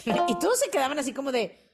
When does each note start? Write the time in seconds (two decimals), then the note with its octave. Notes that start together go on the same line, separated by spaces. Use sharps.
0.10 F3
0.14 D#4
0.18 F4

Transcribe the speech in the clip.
y todos se quedaban así como de,